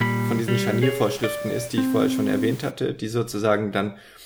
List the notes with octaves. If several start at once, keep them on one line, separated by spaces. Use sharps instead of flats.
A#2 G3 B5
G3
G#4 C#5
D5
C4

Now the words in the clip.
von diesen Scharniervorschriften ist, die ich vorher schon erwähnt hatte, die sozusagen dann